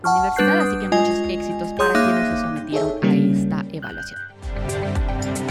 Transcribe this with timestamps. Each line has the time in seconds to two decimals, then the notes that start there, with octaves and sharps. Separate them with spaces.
0.04 F#5 A5 C#6 F6
0.36 G3 D4 B4 F#6 G6 C7
0.60 D#6
0.92 G#3 F4 D#5 G#5
1.79 G#4 C#5 C6 D#6 G6
1.95 A#3 D#4 E5 F5 D6 F#6
2.72 D#4 G#4 A4 C#5 E5
3.03 C#3 G3 A#3 C#4
3.82 F#6 G6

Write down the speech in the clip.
universidad, así que muchos éxitos para quienes se sometieron a esta evaluación.